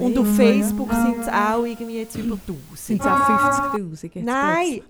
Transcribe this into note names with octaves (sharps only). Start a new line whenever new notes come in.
G#3
A#3
C#4